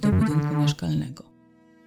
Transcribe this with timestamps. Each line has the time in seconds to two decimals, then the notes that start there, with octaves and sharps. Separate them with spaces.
0.03 G#3
0.12 F#2
0.21 A3
0.30 D3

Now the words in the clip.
do budynku mieszkalnego.